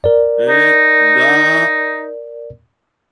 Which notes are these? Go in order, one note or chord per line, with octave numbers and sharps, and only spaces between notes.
A#4 D5
D#4